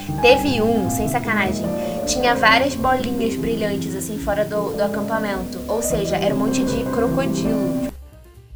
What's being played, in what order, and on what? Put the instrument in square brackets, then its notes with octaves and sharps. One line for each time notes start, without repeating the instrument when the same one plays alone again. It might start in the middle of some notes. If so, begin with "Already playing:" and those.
Already playing: [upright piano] G2 G5
D#3
G#5
G2
A#2
C4
F5
A#2
D#3 E5
G#3
D#5
D#2
F3 D5
A3 C#5
C#5
D3 D5
F2 C5
F2
C#5
F2
B2 C5
C2
G3
E3 G#4
F2
E3
E3
C#3
C#3
F3 A4
G#3 D5
C#3 D#5
B3
B3
B3
B3 D5
D#5
E3
D5
G3
C3 C#5
G3 C5
C3 B4
D2 C5
E3
G3
C4 D5
B2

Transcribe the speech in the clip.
Teve um, sem sacanagem, tinha várias bolinhas brilhantes, assim, fora do, do acampamento. Ou seja, era um monte de crocodilo. Tipo,